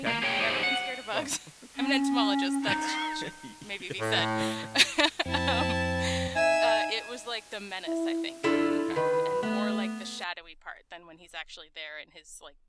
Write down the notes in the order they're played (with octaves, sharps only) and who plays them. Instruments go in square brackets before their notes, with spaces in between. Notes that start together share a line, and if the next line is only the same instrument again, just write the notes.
[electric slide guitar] A#3
G#4 C#5 G5
D#4 G4 G#4 C5 C#5
F#5
[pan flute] C#4
D#4
[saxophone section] A2
[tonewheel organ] F2 C4 [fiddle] E4 A5
[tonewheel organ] D#4 [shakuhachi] E5 [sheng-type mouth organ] G#5 [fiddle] E6
[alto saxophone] E4
[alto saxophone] D4 [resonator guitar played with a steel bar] E4 F4 A4
[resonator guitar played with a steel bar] D#3 [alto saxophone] B4
[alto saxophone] A3 [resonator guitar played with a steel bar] B3